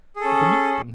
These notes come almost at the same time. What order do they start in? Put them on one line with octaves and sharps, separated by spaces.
G#4 A4 C#4